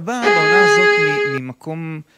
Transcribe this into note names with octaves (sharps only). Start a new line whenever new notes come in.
G#4